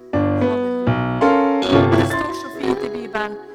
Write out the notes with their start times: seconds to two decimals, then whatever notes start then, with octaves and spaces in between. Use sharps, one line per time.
0.13 G1 D4
0.41 B3
0.87 B1
1.21 C#4 A4 A#4 F5 C6
1.71 G1 C3 F4 A4
2.10 C6 A6